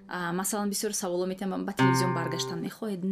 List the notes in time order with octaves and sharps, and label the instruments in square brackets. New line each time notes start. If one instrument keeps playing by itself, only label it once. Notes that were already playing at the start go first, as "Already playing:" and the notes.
[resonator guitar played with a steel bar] C3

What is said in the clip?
Масалан бисёр саволо метиҳам ба телевизион баргаштан мехоҳед?